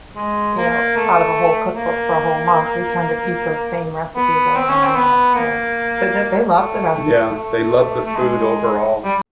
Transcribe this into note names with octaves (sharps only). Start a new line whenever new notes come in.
G#3
A#3
A3
A#3
B3
C4
C#4
C4
B3
A#3
A3
A3
A3
A3
G#3
G3